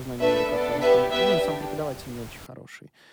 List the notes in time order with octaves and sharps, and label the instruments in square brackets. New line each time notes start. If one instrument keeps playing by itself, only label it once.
[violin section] A3 D4 A4 B4 E5
B3 D4 A4
B3 G4 B4 E5
B3 G4 B4 E5
D4 G4